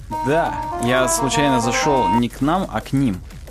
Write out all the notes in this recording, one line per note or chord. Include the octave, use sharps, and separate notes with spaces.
D#4
D#4
D4
D#4
F4
F#4
E4
A#3
A#3
C4
C4
D#4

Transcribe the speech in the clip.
Да, я случайно зашел не к нам, а к ним.